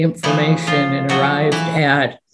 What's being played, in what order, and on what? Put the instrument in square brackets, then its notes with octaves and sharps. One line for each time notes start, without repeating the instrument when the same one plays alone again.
[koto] C#3 E3 F3 A3 E4
F3 F4
C#3 F3 F#3 A3 F#4
E3 E4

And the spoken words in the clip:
information and arrived at